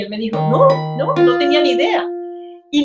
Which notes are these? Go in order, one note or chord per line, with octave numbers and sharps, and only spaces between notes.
D#3
B5
F4